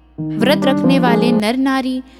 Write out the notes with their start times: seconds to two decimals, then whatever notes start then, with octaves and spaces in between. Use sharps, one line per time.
0.18 D#3
0.40 G3
0.62 D4
0.84 F3
1.07 G#3